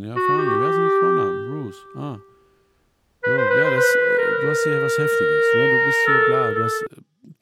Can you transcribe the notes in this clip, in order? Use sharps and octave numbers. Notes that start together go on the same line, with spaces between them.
F#4
G4
B4
C5
B4
C5
B4
A#4
A4
A4